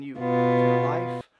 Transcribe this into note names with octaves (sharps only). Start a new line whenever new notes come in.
B2 B3 F4